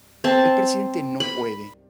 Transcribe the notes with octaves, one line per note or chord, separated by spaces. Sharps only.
C4 A5
B5